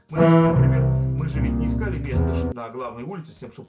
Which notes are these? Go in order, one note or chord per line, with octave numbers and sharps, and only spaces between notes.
E3
C2 C3
C2 A#2
E2 C3